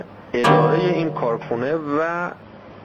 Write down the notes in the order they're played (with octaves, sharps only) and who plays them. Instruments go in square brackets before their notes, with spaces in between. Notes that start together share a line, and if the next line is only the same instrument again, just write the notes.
[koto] D3 D#3 F#3 G3 A#3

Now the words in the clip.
اداره این کارخونه و